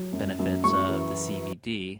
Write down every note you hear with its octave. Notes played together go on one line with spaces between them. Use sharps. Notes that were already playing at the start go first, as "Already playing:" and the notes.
Already playing: F#3
F#2
F#2
F#2 C#6
E3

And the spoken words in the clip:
benefits of the CBD.